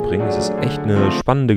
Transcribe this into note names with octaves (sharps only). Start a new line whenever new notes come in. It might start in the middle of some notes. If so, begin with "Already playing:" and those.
Already playing: A#2 G#4 G#5
F#3 A3 D4
D3
F3 A3 C4